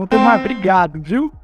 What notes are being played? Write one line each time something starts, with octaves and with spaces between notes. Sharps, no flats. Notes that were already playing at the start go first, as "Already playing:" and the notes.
C4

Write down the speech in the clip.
Montemar, obrigado, viu?